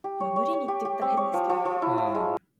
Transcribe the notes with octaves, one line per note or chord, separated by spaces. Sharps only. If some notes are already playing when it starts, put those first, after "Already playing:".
G4
C#5
C#5
C#5
G4
G4
C4
C#5
F3
F3
F3
E4
E4
G#3